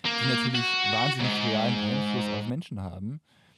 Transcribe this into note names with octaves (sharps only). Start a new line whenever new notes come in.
A#3
F#4
D#2 G#2